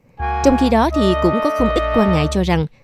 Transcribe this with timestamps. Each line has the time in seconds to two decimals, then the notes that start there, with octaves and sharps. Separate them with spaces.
0.20 C#2 A#3 F#4 G#5
0.93 A3 D4 D#5
1.59 A#1
2.08 C#2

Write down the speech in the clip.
Trong khi đó thì cũng có không ít quan ngại cho rằng